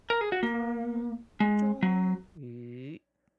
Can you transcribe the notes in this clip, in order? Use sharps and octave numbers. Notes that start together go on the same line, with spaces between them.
A#4
G#4
F#4
A#3
G#3
F#3